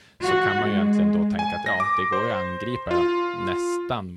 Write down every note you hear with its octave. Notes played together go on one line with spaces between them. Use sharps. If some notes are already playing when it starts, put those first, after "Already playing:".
F#4
G#3
G#5
A#6
D6
C5
F4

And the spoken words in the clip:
så kan man ju egentligen då tänka att ja, det går ju att angripa nästan